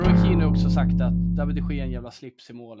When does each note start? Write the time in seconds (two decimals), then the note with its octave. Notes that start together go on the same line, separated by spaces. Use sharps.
0.01 G#1 F3